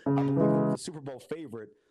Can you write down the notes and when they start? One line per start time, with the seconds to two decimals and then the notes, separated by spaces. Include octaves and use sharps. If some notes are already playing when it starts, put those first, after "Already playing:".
0.06 C#3
0.36 E3 G#3